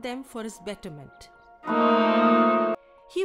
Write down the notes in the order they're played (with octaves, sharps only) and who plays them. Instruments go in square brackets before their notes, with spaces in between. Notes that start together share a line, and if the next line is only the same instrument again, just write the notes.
[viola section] F3 A#3 C5 [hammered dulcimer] A3 B4 [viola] D#4